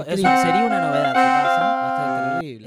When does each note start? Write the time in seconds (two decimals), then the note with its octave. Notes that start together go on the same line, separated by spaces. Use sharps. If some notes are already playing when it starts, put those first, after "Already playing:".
0.23 C4 F#5
0.69 C4 F5
0.92 E5
1.04 F5
1.14 C4 F#5
1.45 F5
1.60 C4
1.75 F5
2.06 C3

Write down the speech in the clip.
es muy Eso sería una novedad si pasa. Va a estar terrible.